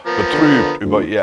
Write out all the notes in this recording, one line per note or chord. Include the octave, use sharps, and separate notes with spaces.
F3 B3 A#4
D3
D2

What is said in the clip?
betrübt über ihr